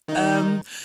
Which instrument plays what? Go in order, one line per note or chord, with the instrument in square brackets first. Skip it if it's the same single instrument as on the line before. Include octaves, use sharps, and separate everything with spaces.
[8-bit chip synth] D#3 D#4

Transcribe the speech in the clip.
Ehm,